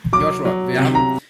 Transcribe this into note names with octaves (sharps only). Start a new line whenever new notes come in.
F#3 D6
F#3
C3
A#5